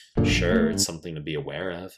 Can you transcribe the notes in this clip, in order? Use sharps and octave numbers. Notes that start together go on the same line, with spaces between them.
F#2 A#2 D3
A#1
A3 A#3
G2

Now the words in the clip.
sure, it's something to be aware of.